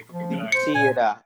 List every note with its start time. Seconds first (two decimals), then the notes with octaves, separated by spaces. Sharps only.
0.11 F3
0.52 C5 C#7
0.75 A#2 G#5